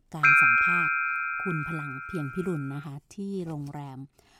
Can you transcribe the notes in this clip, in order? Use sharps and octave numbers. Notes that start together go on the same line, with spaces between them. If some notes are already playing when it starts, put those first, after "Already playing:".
E6 F6 G6 C7 D7 D#7